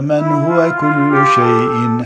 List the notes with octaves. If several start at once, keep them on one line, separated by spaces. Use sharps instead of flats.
E4
F4
F4
G4
A4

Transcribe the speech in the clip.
من هو كل شيء